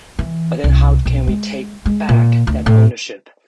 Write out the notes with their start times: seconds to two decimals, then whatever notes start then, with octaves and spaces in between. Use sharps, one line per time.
0.19 E3
0.64 C2
1.06 B1
1.27 G#3
1.86 G#3
2.09 A#2
2.47 D2
2.66 A2